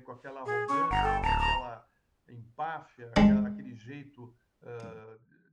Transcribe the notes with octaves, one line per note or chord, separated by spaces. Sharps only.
G#4
C#4 C#6
G1 F#5 A#5
A4 G5
D1 A5 A#5
A#5
G3 G#3 D4